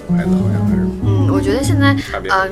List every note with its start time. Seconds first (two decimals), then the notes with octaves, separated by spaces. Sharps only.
0.09 F3
0.24 F#3
0.39 G#2 G#3
0.50 A3
0.55 G#3
0.71 F#3
1.02 G#2 B3
1.18 C#4
1.34 D4
1.48 C#4
1.63 G#2 C#4